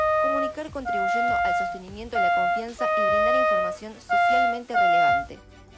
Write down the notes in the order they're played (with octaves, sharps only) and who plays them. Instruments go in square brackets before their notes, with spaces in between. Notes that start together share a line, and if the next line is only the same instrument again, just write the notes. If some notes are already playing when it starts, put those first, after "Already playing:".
Already playing: [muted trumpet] D#5
F5
F5
D#5
F5
F5